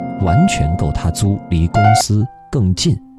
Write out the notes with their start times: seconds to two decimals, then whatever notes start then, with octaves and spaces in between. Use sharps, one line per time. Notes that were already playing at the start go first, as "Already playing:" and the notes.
Already playing: F#1 F2 C3 F#3 F5
0.27 F5
1.75 F5
1.84 F#5